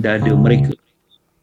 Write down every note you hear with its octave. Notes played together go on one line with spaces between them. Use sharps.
C#2